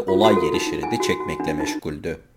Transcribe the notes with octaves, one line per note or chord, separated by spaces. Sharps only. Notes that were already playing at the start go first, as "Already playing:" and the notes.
F4
F#4
A4
D#4
D#4
G#5
F#4
F#4
D4
D#4